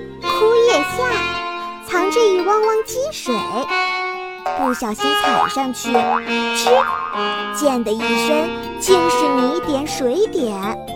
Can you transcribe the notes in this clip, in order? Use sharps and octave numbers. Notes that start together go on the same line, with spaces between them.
F4
F#4
F4
D#4
F4
F#4
G#4
A#3
A#3
G#3
A#3
B3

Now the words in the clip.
枯叶下藏着一汪汪积水，不小心踩上去，吱，溅的一身竟是泥点水点。